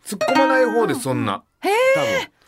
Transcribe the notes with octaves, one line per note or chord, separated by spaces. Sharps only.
D#5
F5
D#4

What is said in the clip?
突っ込まない方ですそんな、へ多分。